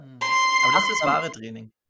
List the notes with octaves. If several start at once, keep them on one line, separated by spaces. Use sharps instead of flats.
C6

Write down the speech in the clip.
Mhm. Aber das ist das wahre Training.